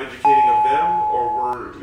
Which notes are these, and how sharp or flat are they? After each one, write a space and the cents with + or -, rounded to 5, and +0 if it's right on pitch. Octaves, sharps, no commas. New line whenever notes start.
G#5 +45